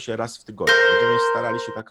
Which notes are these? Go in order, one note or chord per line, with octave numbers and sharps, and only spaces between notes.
A#4 C5